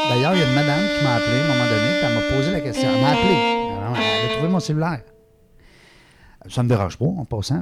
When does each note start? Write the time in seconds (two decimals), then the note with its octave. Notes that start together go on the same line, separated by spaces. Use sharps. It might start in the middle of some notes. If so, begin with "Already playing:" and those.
Already playing: D#4
0.33 D4
2.74 C4
3.14 A#3
3.95 A3